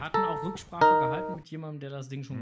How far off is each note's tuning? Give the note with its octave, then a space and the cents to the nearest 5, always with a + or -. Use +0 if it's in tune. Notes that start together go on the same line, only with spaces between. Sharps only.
A4 +0 A#5 +0
D#4 +0 A#4 +0